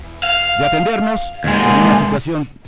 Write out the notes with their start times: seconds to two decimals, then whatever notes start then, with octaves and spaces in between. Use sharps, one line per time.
0.23 F5
1.44 D#2 G#3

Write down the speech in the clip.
de atendernos en una situación